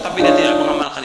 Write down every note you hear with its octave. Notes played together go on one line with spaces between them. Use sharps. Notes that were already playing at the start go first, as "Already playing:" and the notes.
D4 D#4 F4 G#4 C#5